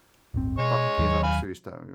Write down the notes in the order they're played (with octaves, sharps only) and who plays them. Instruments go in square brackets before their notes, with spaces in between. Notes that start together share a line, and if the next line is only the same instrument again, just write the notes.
[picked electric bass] D1 G1 C4
[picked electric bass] B2 [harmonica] G#3 C#5 C#6
[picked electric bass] D#2 D#3 F#3
[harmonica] F5 G#5 B5